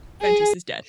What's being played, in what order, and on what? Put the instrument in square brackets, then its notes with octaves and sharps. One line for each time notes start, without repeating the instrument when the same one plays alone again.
[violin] G#4